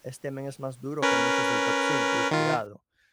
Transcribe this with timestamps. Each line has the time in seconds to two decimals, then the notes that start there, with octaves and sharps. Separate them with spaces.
1.02 C#4 A#4 B4
2.31 D#3 F4